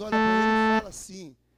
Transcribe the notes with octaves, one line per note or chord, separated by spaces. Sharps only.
A3